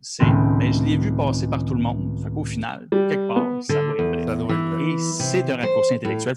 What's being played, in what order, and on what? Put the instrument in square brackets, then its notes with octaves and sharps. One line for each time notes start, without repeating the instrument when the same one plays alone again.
[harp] C#2 A2 D#3 A3 B3 C4
[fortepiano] G3
B3
[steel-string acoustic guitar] D3
E2
E3
C3
C5
A2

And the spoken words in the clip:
C'est, ben, je l'ai vu passer par tout le monde. Fait qu'au final, quelque part, ça doit être vrai. Ça doit être vrai. Et c'est un raccourci intellectuel.